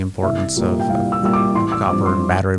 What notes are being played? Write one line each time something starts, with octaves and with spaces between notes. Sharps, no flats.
C2 E5
A#2 G3 A#3
G5
C2 F5
E6
A#2 G3 A#3 E6
D6
A1 C6
E6
G2 F3 C4 D6
C6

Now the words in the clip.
importance of, of copper and battery